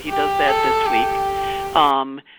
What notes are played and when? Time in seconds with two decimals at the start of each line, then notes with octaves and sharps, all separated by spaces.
0.09 G4
0.48 A4
0.86 G4